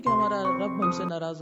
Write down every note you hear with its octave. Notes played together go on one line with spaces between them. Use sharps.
C3 C6
C4 C#6
F3 D#6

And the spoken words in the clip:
کہ ہمارا رب ہم سے ناراض